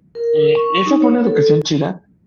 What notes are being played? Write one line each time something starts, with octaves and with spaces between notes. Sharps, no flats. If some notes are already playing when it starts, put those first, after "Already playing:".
A#4
C#6
D#4
C#5
A4